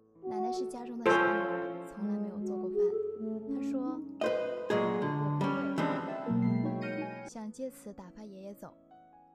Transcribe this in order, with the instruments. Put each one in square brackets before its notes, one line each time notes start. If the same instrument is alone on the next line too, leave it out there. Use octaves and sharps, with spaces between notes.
[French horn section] F#4
[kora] F3 C#4 [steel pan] A4 C5
[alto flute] G#3
F#4
G#4
A4
A3
C#4
D#4
[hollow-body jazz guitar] B4 C5 D#5
A#2 F#3 G#3 G#4
D3
G3 C#4
E3 F3 G3 G#3 C4 D4
[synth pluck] E5 G5 A5 E6
B2 F#3 A#3 A#4
G#3 B5 C7
D#4 F#4 C#5 G5
F6 G6 A#6 C#7 D#7
D#4 G#5